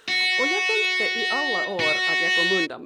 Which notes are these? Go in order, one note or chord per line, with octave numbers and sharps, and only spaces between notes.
F#4
F#4